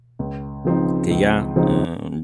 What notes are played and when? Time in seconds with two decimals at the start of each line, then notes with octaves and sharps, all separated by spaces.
0.19 C#2
0.65 C#3 F3 C4 D#4
1.11 C#2
1.56 C#3 F3 C4 D#4